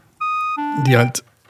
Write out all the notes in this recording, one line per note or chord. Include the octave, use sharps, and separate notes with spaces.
D#6
D4
G5